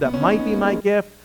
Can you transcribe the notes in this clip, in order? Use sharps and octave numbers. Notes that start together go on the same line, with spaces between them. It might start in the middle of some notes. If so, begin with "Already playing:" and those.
B3
C#4
D#4
C#4
B3
A#3
G#3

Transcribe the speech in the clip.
That might be my gift.